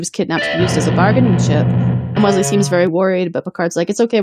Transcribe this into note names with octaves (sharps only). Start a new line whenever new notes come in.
D5 E5
B1 F2
C#3